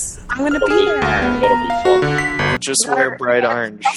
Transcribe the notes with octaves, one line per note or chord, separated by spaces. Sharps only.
F6
G#4
D2
B3
A#5
F5
F#4
D3
B6
G1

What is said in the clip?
uh, I'm going to be, be there. That'll be fun. We'll just wear bright orange.